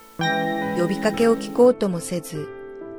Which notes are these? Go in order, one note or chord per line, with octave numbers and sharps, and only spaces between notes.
E3 G#3 C#4 G5 A#6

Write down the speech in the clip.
呼びかけを聞こうともせず、